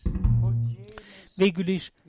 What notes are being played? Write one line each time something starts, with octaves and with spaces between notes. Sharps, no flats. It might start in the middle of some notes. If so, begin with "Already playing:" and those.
D3
F#2
A#2